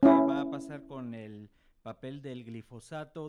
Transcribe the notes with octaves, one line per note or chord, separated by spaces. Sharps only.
C#4 E4